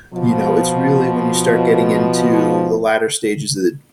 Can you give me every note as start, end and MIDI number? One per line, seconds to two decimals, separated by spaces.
0.14 2.83 47
0.14 2.83 53